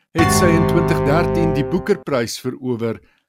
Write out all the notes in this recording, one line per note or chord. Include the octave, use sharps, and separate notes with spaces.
G#1 F#2 C3 D#3 G#3 F#4 A6 C7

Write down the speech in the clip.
het sy in 2013 die Booker-prys verower